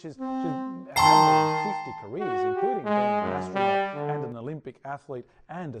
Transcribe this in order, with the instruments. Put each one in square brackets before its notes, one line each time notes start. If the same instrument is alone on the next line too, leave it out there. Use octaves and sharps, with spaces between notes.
[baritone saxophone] C4
[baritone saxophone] D#3 [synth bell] G5 A#5 C7 [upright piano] A5 C6
[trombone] F#4
G4
G#3
F#2
G3
D3